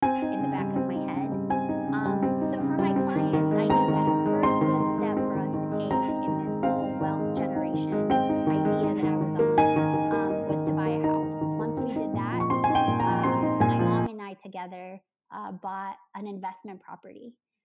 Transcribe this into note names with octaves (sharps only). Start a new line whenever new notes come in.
C4 G#5
D#4
C#3
G3
C4
D#4
C#3
G3
C4 G#5
D#4
C#3
G3
C4
D#4
C#3
G3
C4
D#3
D#3
G#3
C4 A#5
D#3
D#3
G#3
C4 C6
D#3
D#3
G#3
C4
D#3
D#3
G#3
C4 A#5
D#4
D#3
G#3
C4 F5
D#4
D#3
G#3
C4
D#4
D#3
G#3
C4 G5
D#4
D#3
G#3
D#4
D#3
D#3
A#3
D#4 G#5
D#3
D#3
A#3
D#4
D#3
D#3
A#3
D#4 A#5
D#3
D#3
A#3
C4
D#4
A#2
F3
C#6
C4 C6
G#5
D#4
G5
A#2
A#5
F3
C4 C6
D#4
A#2 G#5
F3